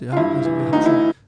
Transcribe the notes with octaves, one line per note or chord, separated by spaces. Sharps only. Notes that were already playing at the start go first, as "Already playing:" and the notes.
F4
G2 E4
E3
D2 D#4
E4